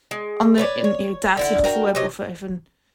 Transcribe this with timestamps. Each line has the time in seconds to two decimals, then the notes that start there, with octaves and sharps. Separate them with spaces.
0.11 G#3
0.58 B4 C#5 D5
0.84 C#5
1.37 D3 E4 F#5
1.64 F#4 A#4 G5
1.95 C3 F#3 D#5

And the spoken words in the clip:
ander een irritatiegevoel hebt of even